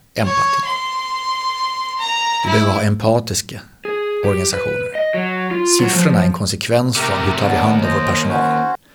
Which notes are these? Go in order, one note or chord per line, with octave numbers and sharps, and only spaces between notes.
C#5
C6
A#5
E4
G#4
G4
B4
D#5
F#3
F4
F#3
F3
C3 A3 G4 A#4
D#2 B3 D4
C5 D#5
C#4 F#4 C5